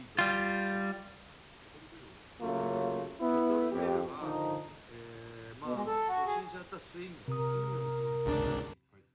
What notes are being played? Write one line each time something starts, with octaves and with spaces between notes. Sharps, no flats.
G3 F4
C#3 F#3 A3 A#3 F4
B3 E4
F2 G4
D3 D#3 F3 D#4
B2
G#3
A4
F#4
G#4
C3 A#4 D#6
G#1 C#2 D4